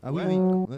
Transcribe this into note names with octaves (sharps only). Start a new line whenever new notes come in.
F#3